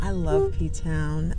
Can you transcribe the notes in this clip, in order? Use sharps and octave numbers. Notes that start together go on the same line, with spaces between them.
G4